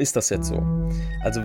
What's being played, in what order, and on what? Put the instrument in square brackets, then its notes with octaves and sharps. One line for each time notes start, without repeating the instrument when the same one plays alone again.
[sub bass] C2 [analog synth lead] E3
[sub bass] G1
[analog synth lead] A#6
F#5